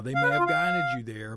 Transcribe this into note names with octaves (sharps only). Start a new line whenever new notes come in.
F5
B4
F5
F4
F5